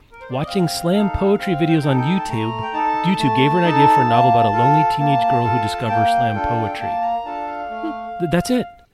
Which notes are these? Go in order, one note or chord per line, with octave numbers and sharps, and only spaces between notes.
A#4
C5
D5
D#5
C4 F5
D#4 A4
C4 F5
G5
D#4 A4
G5
A5
A3 A#5
G5
D#4 A4 A5
A3
D#4 A4
A#3
F4 A4
A#3 A5
F4 A4
A#3 G5
D4 F4 A4
A#3 A5
A#5
D4 F4 A4 A5
F5
A3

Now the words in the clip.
Watching slam poetry videos on YouTube, YouTube gave her an idea for a novel about a lonely teenage girl who discovers slam poetry. Hmm. That's it.